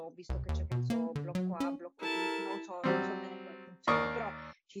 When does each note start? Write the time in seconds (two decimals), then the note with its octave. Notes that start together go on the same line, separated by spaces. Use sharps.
0.29 C2
0.49 D#2
0.71 B2
0.90 A#3
1.15 D3
1.35 F#3
1.60 C#4
2.00 E4 G4 A4 A#4 A5
2.84 F#3 G3 C4
3.87 D#2 A#3 D5 C#6 D#6